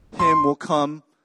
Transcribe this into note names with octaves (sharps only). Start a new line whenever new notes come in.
C6